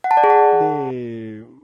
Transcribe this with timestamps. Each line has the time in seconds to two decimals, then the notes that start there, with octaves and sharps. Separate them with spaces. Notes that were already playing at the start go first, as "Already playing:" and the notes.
0.04 F#5
0.11 A5
0.17 D5
0.24 G#4
0.30 F#5